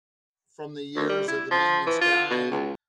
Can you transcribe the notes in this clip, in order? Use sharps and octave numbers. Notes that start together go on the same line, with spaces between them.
D2
G3
E4
F3
E3
F4
B2
C#2